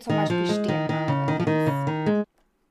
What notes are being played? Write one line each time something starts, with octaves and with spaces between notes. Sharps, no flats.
D#3
F3
G#3
D#3
D#3
C#3
D#3
F3
D#3
C#3
D#3
G#3